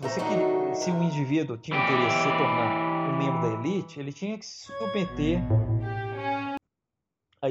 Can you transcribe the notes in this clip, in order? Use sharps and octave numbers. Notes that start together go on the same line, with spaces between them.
E3 A3 C4 A#5
D3 D#3 F#3 A3 D#4 F#4
C3 A#4
E3 G4
C#5 G#6
A1 B2
A2
G4
C#4